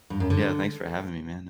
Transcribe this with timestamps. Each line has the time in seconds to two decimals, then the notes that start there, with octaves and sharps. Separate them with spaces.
0.10 G2
0.20 F#2
0.30 D3